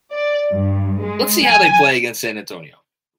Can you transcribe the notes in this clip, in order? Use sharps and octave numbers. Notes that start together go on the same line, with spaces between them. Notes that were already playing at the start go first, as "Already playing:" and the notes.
D5
G2
G#3
G#5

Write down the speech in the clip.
Let's see how they play against San Antonio.